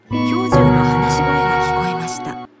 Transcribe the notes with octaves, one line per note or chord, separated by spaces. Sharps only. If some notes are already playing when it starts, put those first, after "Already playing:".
A2 B3 D#4 B5 C#6
D2 B2 D3 D#3 F#4 A#4 C#5 C#6